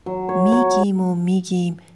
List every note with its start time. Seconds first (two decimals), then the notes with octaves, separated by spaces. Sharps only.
0.06 F#3
0.29 C#5
0.52 F#3 C#5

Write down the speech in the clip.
میگیم و میگیم